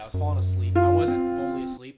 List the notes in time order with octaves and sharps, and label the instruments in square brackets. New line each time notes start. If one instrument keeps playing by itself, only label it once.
[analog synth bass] F#2
[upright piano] F4
[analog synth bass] C4